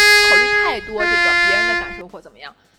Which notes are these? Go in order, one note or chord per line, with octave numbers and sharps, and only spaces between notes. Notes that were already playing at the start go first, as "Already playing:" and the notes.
Already playing: G#4
F4